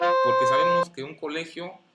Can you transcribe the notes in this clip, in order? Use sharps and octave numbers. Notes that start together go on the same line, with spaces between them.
F4 C5